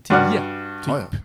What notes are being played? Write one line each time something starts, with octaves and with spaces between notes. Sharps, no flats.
G2 F#4 D5 F#5 F6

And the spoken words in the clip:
tio. Typ. Ja, ja,